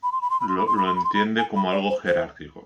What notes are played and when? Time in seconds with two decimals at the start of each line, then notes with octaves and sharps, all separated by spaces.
0.03 B5
0.12 C6
0.22 B5
0.30 C6
0.40 B5
0.49 C6
0.58 B5
0.67 C6
0.77 B5
0.86 C6
0.96 B5
1.04 C6
1.14 B5
1.38 G#5
1.56 B5
1.72 D5
1.90 C5
2.07 C5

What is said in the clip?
lo, lo entiende como algo jerárquico.